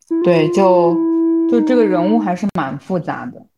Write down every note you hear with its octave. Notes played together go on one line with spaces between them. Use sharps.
E4
F4
E4
D#4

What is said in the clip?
对，就就这个人物还是蛮复杂的。